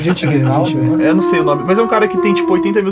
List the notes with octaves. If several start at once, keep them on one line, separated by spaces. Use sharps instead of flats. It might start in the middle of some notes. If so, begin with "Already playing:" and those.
D#4
F4
F#4
F#4
F4
E4